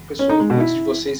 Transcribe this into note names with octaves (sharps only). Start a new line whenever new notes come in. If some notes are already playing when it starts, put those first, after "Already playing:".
C#4
D#4
G#3
B2
E4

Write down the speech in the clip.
pessoas, muitos de vocês